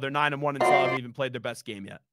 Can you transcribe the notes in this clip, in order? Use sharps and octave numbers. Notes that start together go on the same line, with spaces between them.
F#3 F4 C5 D5 D#5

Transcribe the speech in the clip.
They're nine and one and still haven't even played their best game yet.